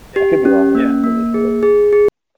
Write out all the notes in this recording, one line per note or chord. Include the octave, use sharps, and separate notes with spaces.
G4
C#4
A#3
A#3
G#4
G#4
G#4